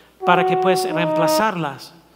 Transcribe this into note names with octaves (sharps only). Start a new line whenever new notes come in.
F#4
D#4